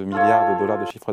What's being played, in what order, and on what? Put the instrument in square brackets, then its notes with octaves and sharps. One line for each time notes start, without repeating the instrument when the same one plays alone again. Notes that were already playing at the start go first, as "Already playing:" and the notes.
[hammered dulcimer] F4 A4 C#5